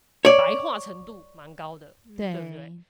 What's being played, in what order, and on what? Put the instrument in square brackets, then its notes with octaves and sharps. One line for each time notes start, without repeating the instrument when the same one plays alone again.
[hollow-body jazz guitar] C#5 D5